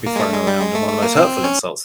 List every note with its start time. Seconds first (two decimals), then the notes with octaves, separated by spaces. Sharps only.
0.06 A#3
0.16 G#3
0.20 A3
0.34 G#3
0.47 G3
0.61 G#3
0.75 A3
0.89 A3
1.03 A#3
1.17 C4
1.44 C#4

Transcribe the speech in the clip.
be thrown around and one of the most hurtful insults